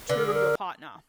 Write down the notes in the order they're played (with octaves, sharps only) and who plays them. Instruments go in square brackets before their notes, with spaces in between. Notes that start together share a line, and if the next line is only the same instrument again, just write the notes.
[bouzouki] D3 [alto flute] B4
[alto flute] A#4
G#4
A#4